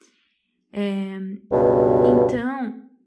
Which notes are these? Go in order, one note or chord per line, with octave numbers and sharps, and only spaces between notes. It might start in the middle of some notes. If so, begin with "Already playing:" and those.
C#2 G2 B2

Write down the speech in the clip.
É, então,